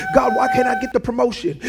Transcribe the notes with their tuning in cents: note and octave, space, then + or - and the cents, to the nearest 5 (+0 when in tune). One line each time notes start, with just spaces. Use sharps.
G5 -40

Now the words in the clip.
God, why can't I get the promotion?